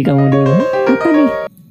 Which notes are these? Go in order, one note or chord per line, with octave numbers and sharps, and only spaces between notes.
F5
D#5
C#5
C5
C5
G4
A#4
D#5
C#5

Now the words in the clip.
kamu dulu Apa nih?